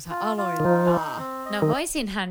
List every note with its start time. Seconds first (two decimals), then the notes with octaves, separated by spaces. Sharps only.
0.10 F4
0.37 F4
0.60 D#3
0.65 F3 D#4
0.91 D#4
1.19 C4
1.46 D#5
1.62 D#3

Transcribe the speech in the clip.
sä aloittaa? No voisinhan